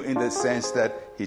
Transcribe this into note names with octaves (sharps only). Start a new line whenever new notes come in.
D4 F4
G4
F4 G#4
G#4 C5